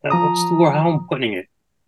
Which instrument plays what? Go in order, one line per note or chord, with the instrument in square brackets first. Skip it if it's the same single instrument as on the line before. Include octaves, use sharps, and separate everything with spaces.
[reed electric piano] F3 A#5 D#6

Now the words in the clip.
Uh, what's the word? How I'm putting it?